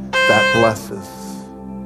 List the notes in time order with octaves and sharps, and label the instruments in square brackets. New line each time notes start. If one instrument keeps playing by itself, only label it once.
[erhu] C5